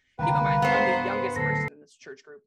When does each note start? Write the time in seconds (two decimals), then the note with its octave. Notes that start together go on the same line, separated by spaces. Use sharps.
0.19 C2 D3 G3 A#3 B4 G5 A#5
0.62 G2 B3 C5
1.36 D1 A4 A#6 C7